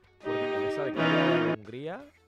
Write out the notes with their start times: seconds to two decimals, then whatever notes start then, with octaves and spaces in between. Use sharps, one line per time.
0.23 D#4 G4
0.95 E3 B3 C#4 D#4 F4